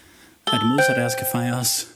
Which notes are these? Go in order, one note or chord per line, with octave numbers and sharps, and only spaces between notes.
A4 G7
C5 G5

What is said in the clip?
er det modsatte af, skal fejres.